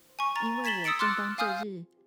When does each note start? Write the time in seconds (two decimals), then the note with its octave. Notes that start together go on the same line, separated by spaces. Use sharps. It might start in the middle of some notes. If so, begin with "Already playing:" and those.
0.19 G#5 C#6
0.36 A#5 A6
0.64 G#6 A6 B6 E7 F#7 G7
0.84 D#6 E6 A6 C#7 D7 E7
0.99 C6 D6 F6 F#6 A6
1.38 F5 G#5 D#6 F6 G6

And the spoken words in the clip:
因为我正当这日。